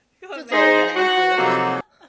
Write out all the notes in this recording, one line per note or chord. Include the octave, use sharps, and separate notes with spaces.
D#4 G#4 C5
F#4
C3 F3 F#3 A#3 D#4 A4